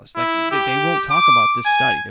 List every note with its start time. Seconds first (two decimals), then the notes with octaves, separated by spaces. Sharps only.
0.16 E4
0.52 G4
1.11 D6
1.65 G#5